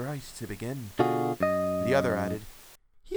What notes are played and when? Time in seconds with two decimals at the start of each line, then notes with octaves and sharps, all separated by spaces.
0.99 B2 D3 F4 F#4 G#4
1.40 F#2 D#5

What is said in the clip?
right to begin. The other added, He